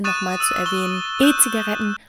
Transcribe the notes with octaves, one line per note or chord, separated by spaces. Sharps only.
C#6 D#6 F#6 A6 D#7 E7
E6 E7
C#6 G7
E6 F#6 G6 E7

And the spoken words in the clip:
nochmal zu erwähnen. E-Zigaretten